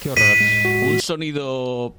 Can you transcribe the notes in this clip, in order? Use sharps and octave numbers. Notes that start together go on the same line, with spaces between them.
A2 B6 D#7
G#3
F#4